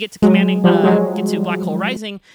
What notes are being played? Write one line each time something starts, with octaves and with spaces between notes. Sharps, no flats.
F#3 G#3
F3 G3
F#3 G#3